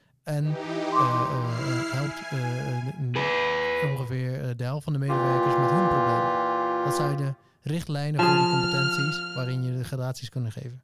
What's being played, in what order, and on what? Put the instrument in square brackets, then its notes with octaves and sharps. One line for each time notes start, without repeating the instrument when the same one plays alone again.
[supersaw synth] E3 D#4 G4
[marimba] C6 D6
[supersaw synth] E4 F6 C7
G#5
[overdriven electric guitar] G#4 B4
[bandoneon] A#2 E3 F4 G4
[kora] F3 G#4 [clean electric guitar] A5 [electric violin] F6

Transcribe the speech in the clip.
En helpt eh, een- ongeveer eh, de helft van de medewerkers met hun problemen. Dat zijn de richtlijnen voor die competenties waarin je de gradaties kunnen geven.